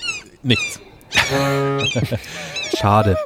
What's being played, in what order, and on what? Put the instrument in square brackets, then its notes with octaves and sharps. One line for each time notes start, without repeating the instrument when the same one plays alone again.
[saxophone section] C#3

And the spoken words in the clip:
nichts. Schade.